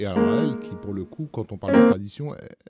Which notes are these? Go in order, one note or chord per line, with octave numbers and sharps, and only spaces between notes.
G#3 A#3
C#4
A#3 C4